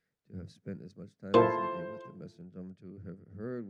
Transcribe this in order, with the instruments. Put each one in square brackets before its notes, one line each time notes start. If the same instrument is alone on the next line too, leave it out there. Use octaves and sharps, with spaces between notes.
[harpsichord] A#2 [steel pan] E4 F4 A4 [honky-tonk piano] C5